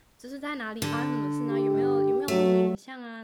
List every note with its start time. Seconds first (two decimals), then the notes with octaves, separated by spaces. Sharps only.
0.82 D3
1.49 G4
2.28 F#3 A3